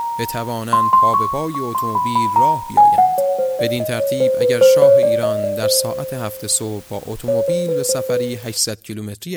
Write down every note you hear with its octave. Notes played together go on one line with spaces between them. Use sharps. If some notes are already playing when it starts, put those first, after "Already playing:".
Already playing: A#5
C6
C6
C#6
C#6
C6
B5
B5
A#5
G#5
F#5
C#5
C5
D5
D#5
C#5
C5
B4
C5
C#5
D5
D#5
D5
C5
C#5
C5
B4
C5
B4